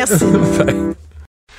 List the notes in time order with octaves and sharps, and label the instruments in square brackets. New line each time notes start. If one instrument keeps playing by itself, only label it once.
[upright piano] G2 [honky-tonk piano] E3
[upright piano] G2
G2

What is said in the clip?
merci.